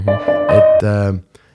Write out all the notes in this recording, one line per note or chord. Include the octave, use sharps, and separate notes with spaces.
D5
D5
D#5